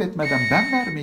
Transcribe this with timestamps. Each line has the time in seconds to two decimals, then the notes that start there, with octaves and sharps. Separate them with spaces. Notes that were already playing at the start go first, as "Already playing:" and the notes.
0.24 A#6 C#7